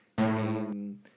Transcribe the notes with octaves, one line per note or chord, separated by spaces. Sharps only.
A2